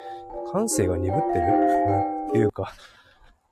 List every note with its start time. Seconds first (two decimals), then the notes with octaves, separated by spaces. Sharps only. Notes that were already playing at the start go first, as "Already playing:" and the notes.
Already playing: F4 B4 D5 G5
0.30 F4 B4 D5 G#5
0.70 D#4 G4 C5
1.09 F4 B4 D5 G5
1.29 F5
1.42 G5
1.48 D#4 G4 C5 F5
1.62 F5
1.74 G#5
1.88 D#4 B4 D5 G5
2.28 D4 G#4 D5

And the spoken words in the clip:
感性が鈍ってる、っていうか、